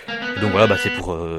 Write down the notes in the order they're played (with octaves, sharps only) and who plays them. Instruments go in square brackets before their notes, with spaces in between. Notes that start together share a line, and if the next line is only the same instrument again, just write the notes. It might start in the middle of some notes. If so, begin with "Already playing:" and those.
[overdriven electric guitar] A#3
B3
C#4
B3
A#3
B3